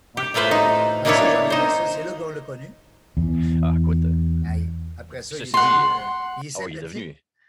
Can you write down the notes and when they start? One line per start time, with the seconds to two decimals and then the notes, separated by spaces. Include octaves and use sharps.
0.17 G4
0.34 A2 A3 F4 B4 C5
0.51 D#4
1.05 D#3 A#3 B3 D4 E4 C#5
1.50 D#4 C5
3.17 E2
5.54 F#5 C6